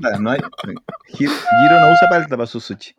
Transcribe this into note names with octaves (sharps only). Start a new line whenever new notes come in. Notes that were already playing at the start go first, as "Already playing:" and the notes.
F5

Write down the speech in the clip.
palta. No hay, Gi- Giro no usa palta para su sushi.